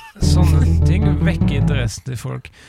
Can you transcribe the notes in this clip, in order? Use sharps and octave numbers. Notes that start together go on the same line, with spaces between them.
E1 E2 D3 F#3
E3
D3
E3
D3
D3
E3
A1 G#2 F#3
E3